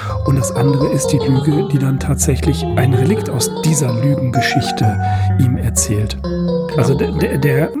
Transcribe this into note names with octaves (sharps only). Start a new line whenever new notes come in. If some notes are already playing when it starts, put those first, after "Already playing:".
Already playing: G#2
D#2 C5
C5
F#3
C#5
C#3 A#4
B4
D2 C5
F#2 A#4
A4
D3
G#4
C#3 G4
F#3
D#2
D#2
E3 G#4
F4
G#2
F#4
F#3 G4
A4
D#3 G#4
F#3 A4
A#4
A#3
B4
D#3 C5
F#2
A#3 F5
F#5
F#3
G5
G2 F#5
G2
F#3
D#2
G3 C#5
C#2
F3 C5
D2 B4
F3 A#4
A4
D#2
G#4
G3 A4
G3 A#4